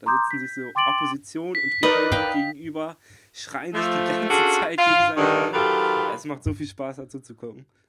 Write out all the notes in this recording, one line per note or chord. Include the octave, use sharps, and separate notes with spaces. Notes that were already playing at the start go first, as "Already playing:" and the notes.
A#5 C6 D6 D#6 G6
G6 B6
G5 C6 D6 A6 D7 F#7
B6
D#4 A#4 B4 D5 D#5
F5 G5
F3 A3
C#4 D4 F4 F#4 G#4 A4
F4 F5
G2 D3 D#3
D#3 F#3 F4 G4 A4 B4